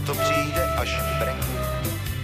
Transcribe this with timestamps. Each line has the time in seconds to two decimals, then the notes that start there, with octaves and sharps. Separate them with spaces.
0.18 E5
0.52 E5
0.86 E5
1.55 D#5